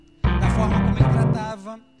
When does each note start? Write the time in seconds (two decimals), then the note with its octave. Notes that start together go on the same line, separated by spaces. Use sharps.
0.24 C2 F3
0.42 F1 B1 A#2 F#3
0.70 D#1 E2 G3
1.00 B2 D3 F#3 A#3